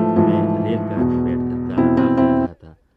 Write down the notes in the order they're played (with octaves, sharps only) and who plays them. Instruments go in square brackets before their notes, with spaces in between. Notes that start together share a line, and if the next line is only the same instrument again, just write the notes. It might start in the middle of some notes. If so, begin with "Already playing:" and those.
Already playing: [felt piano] G#2 E3 F3 A3
G#2 E3 F3
E2 B2
E2 B2 C4 E4
C4 E4
C4 E4